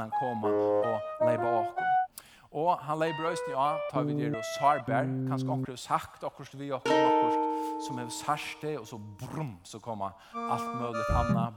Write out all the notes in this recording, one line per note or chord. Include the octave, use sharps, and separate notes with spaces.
G#5
G#2
D#5
D#4
F4
F#5
A#5
B4
D5
D3
E5
C3
D#4 A4 A#4
A#3 D6
D5 D#6 F6
G#1 D#2 A#2
C3 F3 G#3